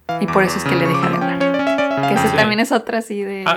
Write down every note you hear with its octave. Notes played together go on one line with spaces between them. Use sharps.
E3 F5
E2 D6
E2
C#3
F3 C#6
D6
F3 E6
D6
C#4 G5
C#4 C#5
D5
C#4
E5
C#4 D5
E5
C#3
F5
F2 G5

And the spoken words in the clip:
y por eso es que le deja de hablar. Que eso también es otra así de...